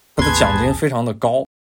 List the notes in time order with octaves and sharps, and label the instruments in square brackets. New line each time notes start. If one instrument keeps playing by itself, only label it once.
[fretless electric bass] A1 D#2 B3 [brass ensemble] G#4 A5 [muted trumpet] B4 [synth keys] C6 G#6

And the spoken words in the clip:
它的奖金非常的高，